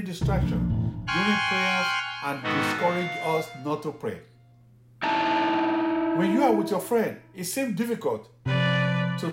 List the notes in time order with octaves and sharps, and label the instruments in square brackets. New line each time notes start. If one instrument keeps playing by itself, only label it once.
[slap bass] B1 C3 D#3 E3
B1 F3 A#3 D4
E1 A2
[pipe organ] G5 G#5 C6 C#6 F6 F#6
G#2 D#3 B3 D#4 F#4 A4
F5
[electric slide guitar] D#4 E4 A5 A#5
[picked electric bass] C3 [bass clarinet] F3 [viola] B4 D5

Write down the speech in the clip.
distractions during prayers and discourage us not to pray. When you are with your friend, it seems difficult to